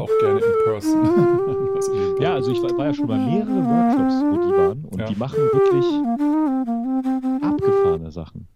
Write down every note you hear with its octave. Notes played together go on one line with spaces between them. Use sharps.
A4
G4
A#4
A4
D#4
F4
G4
F4
D4
D4
C4
A#3
C4
A#3
D4
C4
D4
F4
G4
A4
G4
F4
D4
A#3
D4
D#4
C4
A#3
C4
C4
C4
D4
G4